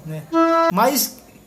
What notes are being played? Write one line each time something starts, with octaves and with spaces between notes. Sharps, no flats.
E4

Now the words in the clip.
Né? Mas,